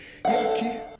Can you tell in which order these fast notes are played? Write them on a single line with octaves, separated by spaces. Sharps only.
F#5 F5 A4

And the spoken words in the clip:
E aqui